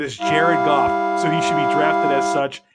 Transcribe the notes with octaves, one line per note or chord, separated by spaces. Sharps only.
G3 E4 F5